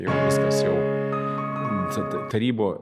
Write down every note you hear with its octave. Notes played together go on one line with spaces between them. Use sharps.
C#3 G#3 C#4 C#6
D#6
C#6
D#6
C#6
D#6
C#6